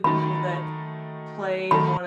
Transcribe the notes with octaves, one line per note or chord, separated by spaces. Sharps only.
D#3 F#3 A3 D#4 A4 B5
D#3 F#3 A3 D#4 A4 B5